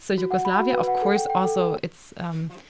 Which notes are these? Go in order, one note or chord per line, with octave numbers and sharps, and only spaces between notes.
F#4
F#5
B5
F#4
B4
F#5
A4
G5
G5
A4
A4